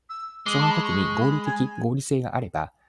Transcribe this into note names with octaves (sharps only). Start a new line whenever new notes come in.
E6
G#3 D6
A5
B5
C#6
B5
G#5